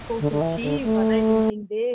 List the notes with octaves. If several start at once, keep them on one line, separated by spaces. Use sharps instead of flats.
D3
D3
E3
D3
A3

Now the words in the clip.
consultiva, né, de entender